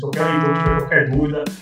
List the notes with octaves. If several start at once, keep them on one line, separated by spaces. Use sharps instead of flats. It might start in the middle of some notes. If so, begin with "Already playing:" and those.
E3